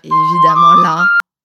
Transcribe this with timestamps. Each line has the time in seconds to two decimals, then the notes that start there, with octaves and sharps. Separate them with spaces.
0.11 C6
0.32 C6
0.48 D#6
0.55 D6
0.75 D#6
0.88 D#6
0.98 F6